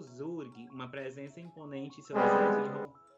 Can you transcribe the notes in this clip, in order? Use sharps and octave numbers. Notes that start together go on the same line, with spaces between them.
G3 G#3 B3 C4 G#4